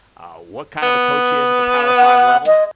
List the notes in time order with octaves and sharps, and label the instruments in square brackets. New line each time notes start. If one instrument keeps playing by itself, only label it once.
[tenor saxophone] B3
[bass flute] F#5
D#5